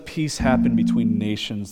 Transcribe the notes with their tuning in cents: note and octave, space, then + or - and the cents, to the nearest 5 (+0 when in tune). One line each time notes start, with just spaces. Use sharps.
F3 +45 A#3 +0